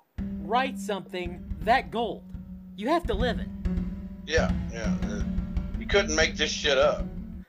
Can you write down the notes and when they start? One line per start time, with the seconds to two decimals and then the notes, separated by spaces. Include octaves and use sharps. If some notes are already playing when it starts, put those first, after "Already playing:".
0.18 G3
1.26 G3
1.50 G3
1.61 F#3
2.34 F#3
3.05 A3
3.13 G3
3.20 F#3
3.27 G3
3.65 F#3
3.77 G3
4.38 F#3
4.49 E3
4.84 F#3
5.02 A3
5.20 G3
5.38 G3
5.57 G3
5.74 A3
5.92 A3
6.21 F#3
6.27 G3
6.64 F#3
6.82 E3
6.99 F#3
7.17 A3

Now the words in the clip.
write something that gold. You have to live it. Yeah, yeah. uh, You couldn't make this shit up.